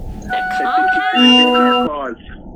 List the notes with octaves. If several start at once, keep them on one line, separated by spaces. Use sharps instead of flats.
F#5 F#6
B3 F7
E6